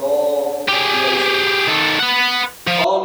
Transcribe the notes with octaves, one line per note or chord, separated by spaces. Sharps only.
G4 G#4
D#3 A4
B4 F#5
F3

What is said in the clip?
all nations. All